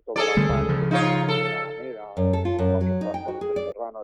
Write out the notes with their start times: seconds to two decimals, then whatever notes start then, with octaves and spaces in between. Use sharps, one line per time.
0.16 G#4 A4 D5
0.37 D3 G3 A3
0.49 C#2 C#3
0.69 C#3 F3
0.91 D#4 F4 C#5
1.28 A4
2.17 F#2
2.33 A4
2.45 F4
2.59 F#2
2.81 F#3
3.01 D#4
3.14 G5
3.28 F#4
3.41 G#4
3.56 D5